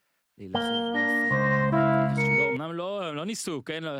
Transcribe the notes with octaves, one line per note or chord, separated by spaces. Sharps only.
A#3 G7
D4 A#6
C#2 C5
E4 F5
A#4 C#7